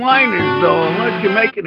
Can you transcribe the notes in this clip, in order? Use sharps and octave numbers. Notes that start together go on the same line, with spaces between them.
D4
F#4
F3 A3
C4